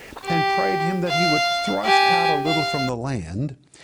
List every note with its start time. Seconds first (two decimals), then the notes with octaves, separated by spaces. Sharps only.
0.24 G4
1.08 F5
1.84 G4 G#5
2.46 F5